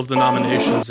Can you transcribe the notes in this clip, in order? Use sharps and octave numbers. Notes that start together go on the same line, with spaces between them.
C#5 A5
F2 G3
F3 A3 C#4
C#3 G3 A#3 E4 G#4 A#4